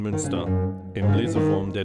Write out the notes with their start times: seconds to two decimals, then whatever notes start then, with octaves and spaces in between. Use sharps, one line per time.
0.12 D#3
0.24 C#3
0.35 B2
0.46 F#2
1.02 G#2
1.08 C#3
1.13 D#3
1.24 E3
1.35 D#3